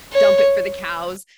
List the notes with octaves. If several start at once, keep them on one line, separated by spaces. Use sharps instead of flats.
C#5